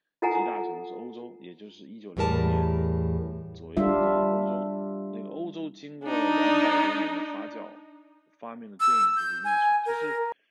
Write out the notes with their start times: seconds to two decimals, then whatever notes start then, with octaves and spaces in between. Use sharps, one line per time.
0.22 E4 F4 A4 F#5 G#5 A#5
2.17 E2 A2 G3 A#4 A5
3.77 G3 D4 F4 E5
6.04 D4 D#4
8.80 E6
9.17 G6
9.44 G#5
9.86 A#4